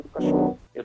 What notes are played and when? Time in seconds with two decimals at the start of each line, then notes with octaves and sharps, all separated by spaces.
0.18 F#2 D#3 F#3 B3 D4